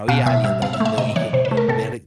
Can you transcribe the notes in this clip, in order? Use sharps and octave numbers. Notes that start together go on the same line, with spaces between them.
B2 F5
B2 E5
G3 E5
C3 F5
E5
A3
E5
C3 D#5
E3 C#5
C3 C5
B4
A3
A#4
C3 A4